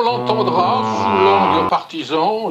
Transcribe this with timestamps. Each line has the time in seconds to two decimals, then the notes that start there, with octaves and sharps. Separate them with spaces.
0.10 B2
0.53 A2
0.95 G2
1.38 F#2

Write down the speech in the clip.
l'entendra sous l'angle partisan,